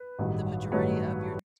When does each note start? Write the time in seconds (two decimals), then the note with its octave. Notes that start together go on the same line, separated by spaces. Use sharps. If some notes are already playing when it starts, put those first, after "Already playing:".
Already playing: B4
0.19 A1 G2 D#3 F#3 A3
0.72 A1 G2 D#3 F#3 A3 B4 C#5